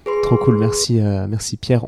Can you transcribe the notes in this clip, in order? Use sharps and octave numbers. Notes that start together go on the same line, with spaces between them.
G#4 B4 C6